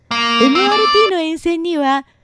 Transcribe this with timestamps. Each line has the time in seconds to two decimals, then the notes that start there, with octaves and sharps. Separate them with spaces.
0.11 A#3
0.55 C4
0.72 D5